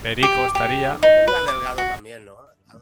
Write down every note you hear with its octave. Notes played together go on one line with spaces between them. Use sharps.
G4
G4
D#4
B4
D6
F#4